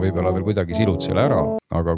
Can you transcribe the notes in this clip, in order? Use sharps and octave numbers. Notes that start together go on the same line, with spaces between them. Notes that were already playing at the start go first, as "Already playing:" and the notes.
Already playing: E2 E3
F#3
F#2 C#3 E3 A3
A3